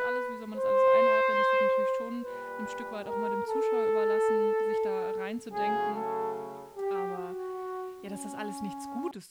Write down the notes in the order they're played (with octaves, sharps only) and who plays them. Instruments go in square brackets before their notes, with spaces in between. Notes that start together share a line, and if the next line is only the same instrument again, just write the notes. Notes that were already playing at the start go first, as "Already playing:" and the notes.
Already playing: [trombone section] B4
C5
A#2 G3 B4
A#4
A4
C#3 F#3 A3 G#4
A4
G4
F#4
C#4